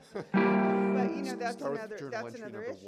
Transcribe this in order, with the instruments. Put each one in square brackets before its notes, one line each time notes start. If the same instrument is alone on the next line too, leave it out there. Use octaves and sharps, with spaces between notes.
[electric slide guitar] G3 A#3 E4 G4